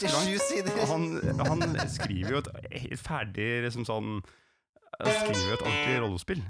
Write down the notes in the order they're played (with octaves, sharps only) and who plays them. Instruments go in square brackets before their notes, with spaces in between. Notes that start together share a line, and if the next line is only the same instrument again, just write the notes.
[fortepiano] D#4
C#5
G#3
[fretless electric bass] F1 D#2 A2 C3
[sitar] G#3
B4
D3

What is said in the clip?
37 sider! Han, han skriver jo et, et ferdig liksom sånn Han skriver jo et ordentlig rollespill.